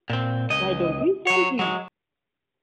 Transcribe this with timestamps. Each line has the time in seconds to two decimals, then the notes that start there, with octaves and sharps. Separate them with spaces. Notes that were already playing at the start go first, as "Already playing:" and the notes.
0.10 A#2 C4
0.50 C#2 D#5
1.27 F#3 C#5
1.59 F#3 G#3